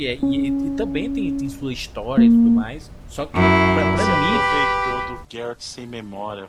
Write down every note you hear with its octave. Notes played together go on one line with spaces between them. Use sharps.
C#4
A#3
F#2 E4
G4 B4